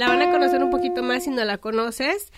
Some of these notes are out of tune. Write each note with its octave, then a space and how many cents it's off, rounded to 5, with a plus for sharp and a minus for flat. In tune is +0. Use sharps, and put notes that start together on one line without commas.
F4 +30